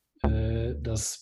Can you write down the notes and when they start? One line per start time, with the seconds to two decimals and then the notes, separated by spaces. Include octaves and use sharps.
0.24 D2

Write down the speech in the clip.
äh, dass